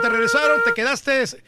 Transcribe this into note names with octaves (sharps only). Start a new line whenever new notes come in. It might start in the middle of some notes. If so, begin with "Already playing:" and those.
Already playing: A#4
A#4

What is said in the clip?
¿Te regresaron? ¿Te quedaste,